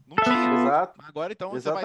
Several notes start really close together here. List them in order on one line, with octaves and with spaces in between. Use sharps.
A4 E5 B3 B4 F4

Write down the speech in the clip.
Não tinha. Exato. Agora, então, Exatamente.